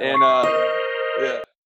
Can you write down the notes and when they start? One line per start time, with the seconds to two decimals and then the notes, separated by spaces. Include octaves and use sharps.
0.14 C#6 C7
0.43 A#4 C5 D#5